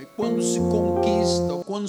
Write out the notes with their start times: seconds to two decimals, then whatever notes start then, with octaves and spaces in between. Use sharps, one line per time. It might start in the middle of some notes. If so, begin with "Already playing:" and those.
0.22 F3 A#3
0.59 F2
0.96 G4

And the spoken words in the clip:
é quando se conquista, quando